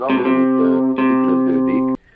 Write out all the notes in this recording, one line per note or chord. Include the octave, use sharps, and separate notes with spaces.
C3
B2
C3
C3